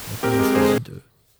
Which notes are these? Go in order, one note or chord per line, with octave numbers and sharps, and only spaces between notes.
C4 G4 A#4
G#3
D3 G#4 C5